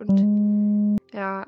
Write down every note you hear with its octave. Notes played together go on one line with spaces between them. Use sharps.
G3
G#3